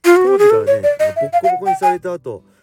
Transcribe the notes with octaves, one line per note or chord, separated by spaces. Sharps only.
F4
F#4
G4
G#4
A4
C#5
D5
D#5
E5
F5
F5
F#5
G5
G#5